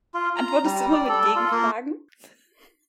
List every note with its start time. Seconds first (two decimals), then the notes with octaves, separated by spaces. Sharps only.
0.14 F4
0.36 A#5
0.64 G3
0.93 D5
1.09 A4
1.36 F4
1.52 A#3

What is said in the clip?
Antwortest du immer mit Gegenfragen?